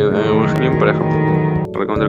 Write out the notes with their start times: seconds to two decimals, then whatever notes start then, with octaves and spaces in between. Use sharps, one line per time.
0.14 F#1 F2 D#3 F3 A#3
0.43 F#1 F2 F3
0.71 A#2 G#3 D#4 G#4
0.99 A#2 D#3 G#3 B3
1.27 D2 D3 F#3 B3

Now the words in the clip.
Evangelion para Japón, recontra